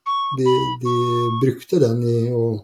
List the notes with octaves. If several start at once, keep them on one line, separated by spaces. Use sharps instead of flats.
C#6
B5
C#6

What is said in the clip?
De, de brukte den i å